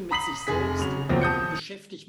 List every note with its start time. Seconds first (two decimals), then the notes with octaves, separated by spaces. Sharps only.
0.11 A#5 B5 D#6 B6 C7 F#7
0.47 F1 G#4 B6
0.79 C#3 F#3 F7
1.09 D#2 B2 F3 F#3 C4
1.21 A5 D#6 G6 C#7